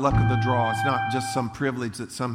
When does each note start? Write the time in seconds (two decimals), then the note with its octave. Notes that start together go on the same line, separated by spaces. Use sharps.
0.10 A2 B3 G5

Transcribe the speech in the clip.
luck of the draw. It's not just some privilege that some